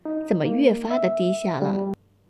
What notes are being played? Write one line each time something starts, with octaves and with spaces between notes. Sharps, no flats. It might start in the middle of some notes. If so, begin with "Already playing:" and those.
D#4
A#3
E5
G3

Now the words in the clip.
怎么越发的低下了？